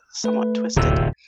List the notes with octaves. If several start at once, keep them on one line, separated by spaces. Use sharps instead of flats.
A3 B4
D1 G1 D#2 C3 E6